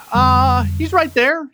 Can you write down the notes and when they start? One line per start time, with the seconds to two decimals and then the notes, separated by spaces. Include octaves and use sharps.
0.15 F2 D3 G3